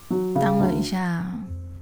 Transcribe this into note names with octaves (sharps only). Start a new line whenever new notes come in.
F#3
C#3
D2